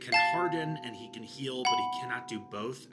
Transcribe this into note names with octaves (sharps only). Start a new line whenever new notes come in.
F5 A5 A6
F#5 B5